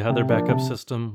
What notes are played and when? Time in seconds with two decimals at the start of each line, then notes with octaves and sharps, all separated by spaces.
0.09 C3 G5
0.29 F3 A#3 D4
0.49 C3 A5